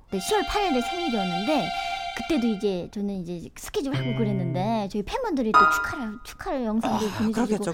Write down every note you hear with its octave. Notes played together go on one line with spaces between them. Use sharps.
F5 G5
C3
B5 D#6 F6